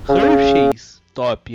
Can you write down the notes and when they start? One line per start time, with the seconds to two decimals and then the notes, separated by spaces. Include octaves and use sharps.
0.09 C#3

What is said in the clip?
Hershey's, top.